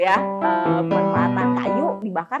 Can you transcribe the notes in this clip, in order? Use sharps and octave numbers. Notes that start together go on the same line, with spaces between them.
G3
E4
E3
G3
B2
B3
G3